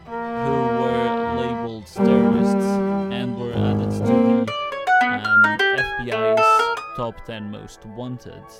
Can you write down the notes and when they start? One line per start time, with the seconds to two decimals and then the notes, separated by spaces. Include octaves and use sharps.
0.11 A#3 A#4
1.96 G3 A#3
2.34 G3
3.52 G#1
4.04 A#3 C4
4.48 D5
4.72 C#5
4.87 F#5
5.01 B3
5.25 F6
5.44 D#4
5.59 G4
5.78 G#5
6.12 A3
6.37 A4
6.59 A#4
6.77 D#6